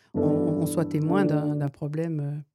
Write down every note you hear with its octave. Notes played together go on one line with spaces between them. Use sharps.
G2 E3 B3 D4 A4
D3 A3 D4 F#4